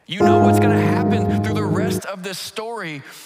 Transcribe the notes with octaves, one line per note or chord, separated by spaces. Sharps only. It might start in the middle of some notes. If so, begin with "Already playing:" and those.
G#2 F4 G#4
G#2
D#3
F#3
G#2
G#2
D#3
F#3